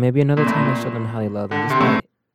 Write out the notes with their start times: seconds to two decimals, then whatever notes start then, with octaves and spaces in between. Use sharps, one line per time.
0.37 A#2
0.46 A2
0.55 A#2
1.51 D3
1.70 C3
1.80 A2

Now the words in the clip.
Maybe another time they show them how they love them just by